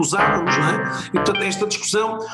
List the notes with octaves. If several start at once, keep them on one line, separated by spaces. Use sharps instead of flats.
C#2 D3 D#3 B3 C4
C3 F#3 G3 B3 C4
B1 D3
G5